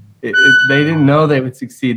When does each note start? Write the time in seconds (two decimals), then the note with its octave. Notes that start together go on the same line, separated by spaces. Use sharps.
0.33 F#6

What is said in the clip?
It, they didn't know they would succeed.